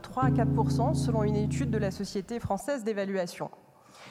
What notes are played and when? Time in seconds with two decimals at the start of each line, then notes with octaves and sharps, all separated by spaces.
0.22 E2 C#3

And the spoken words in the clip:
3 à 4% selon une étude de la Société française d'évaluation.